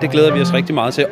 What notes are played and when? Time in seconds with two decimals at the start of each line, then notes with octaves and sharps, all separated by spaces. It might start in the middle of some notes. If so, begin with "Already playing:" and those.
Already playing: C3
0.28 F3 D5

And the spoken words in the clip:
Det glæder vi os rigtig meget til.